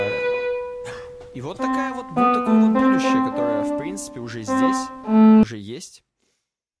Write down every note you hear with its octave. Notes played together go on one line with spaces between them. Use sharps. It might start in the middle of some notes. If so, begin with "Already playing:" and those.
Already playing: B4
C4
B3
A3
C4
C4
D4
C4
A3